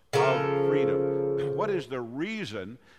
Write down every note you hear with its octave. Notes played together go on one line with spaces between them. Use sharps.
C#3 F3 A4 A#4